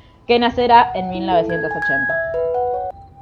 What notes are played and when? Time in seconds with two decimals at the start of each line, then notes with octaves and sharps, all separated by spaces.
0.78 F#5
1.15 E4
1.32 A4
1.50 G#6
1.71 G#5
1.82 G#6
2.10 E5
2.34 B4
2.54 F#5
2.74 C#5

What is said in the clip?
que nacerá en 1980.